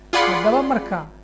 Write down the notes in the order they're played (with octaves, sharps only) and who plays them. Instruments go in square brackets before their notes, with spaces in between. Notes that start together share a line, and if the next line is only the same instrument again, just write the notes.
[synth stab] F4 G#4 D5 F#5 B5 C6